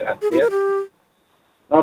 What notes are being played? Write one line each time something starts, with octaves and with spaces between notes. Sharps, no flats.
G#4
E4
A#4
G4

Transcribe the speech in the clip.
rację, no